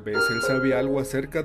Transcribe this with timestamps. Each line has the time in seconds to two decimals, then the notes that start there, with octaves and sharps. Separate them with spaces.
0.15 G4 A#4 F6
0.43 G#4 C5
0.71 G#4 C5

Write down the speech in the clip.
vez él sabía algo acerca